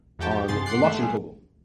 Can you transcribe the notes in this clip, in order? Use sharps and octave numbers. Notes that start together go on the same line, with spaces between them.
F2 A3 F#4 G4 G5 A5
G4
G2 C3 G#4 C6 A6
F#5 C6 D6 F#6 C7
A3 E5
G3 G#4